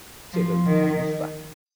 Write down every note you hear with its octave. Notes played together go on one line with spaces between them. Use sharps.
F3
D#3